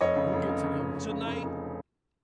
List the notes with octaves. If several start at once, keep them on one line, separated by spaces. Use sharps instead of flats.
F1 C#5 D#5
C#3
F1
C#3
C#3
F1
F1
C#3
F1
F1